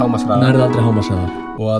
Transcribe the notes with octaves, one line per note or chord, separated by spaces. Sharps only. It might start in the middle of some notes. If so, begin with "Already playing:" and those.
Already playing: B3 C#4 D#4
D#4
F#4 G#4
E4
F#4
E4
F#4
F#4
F#4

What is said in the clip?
hámasraða nærði aldrei hámarsaða og